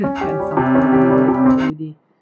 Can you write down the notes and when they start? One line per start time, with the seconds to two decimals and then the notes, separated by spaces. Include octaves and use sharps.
0.04 C#4
0.21 G4
0.40 G3
0.57 C3
0.75 C#4
0.93 G4
1.10 G3
1.28 C3
1.46 C4